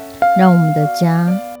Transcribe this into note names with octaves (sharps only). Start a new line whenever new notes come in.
F5